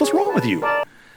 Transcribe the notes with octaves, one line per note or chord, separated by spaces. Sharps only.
G#4 C#5
B4 A5
A#4 D5 A5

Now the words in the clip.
What's wrong with you?